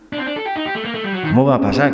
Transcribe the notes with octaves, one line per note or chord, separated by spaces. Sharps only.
D4
C4
D4
A4
G4
D#4
G4
A3
A#3
A3
G3
F#3
D#3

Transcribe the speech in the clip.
¿Cómo va a pasar?